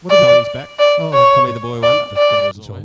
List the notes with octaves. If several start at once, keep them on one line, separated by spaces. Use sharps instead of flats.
D5
D5
C#5
D5
D5